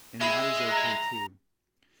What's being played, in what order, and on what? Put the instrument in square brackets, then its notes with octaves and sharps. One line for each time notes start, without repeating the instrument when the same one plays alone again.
[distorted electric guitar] G#3 [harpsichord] E4
[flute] A#5